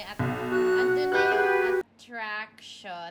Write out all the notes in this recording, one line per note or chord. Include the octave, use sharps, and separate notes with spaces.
B1
F#4 F#6
G4 B4 F#6 G6
G#4